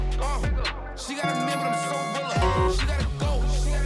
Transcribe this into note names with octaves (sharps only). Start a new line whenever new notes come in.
D#3 F3 C#5 F5
F#3 F#4 C5 A#5